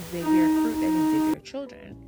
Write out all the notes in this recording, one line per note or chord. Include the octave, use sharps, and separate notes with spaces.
D#4
D#4